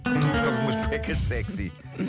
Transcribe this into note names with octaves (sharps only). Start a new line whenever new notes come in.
B3
D3
C#4
A#3
A3